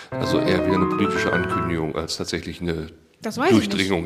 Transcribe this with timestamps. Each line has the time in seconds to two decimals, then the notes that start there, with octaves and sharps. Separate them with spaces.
0.12 C3 C5
0.24 C5
0.29 D#3
0.35 D#5
0.46 F#3 C5
0.58 D#5
0.63 D#3
0.70 B5
0.77 D#6
0.81 F#3 C6
0.92 D#6
0.98 A3
1.05 E6
1.15 A2 G6
1.33 F#3 F#6
1.50 A2 E6